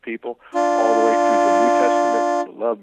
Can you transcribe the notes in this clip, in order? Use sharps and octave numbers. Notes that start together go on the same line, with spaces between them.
D4 F4